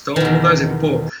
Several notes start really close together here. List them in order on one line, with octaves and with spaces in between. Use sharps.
D#3 B2 E2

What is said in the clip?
Então, vamos dar um exemplo. Pô,